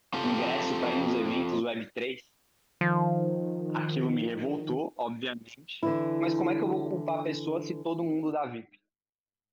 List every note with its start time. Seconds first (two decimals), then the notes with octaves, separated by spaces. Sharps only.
0.14 C4 F4 G4 A4
2.81 D#3 F3
5.83 D3 E3 E4